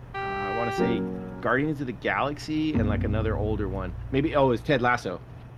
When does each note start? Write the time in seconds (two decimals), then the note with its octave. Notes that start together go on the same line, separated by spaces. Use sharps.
0.15 G4
0.78 F#3 A#3 C#4
2.74 A#1 F#2 A#3 C4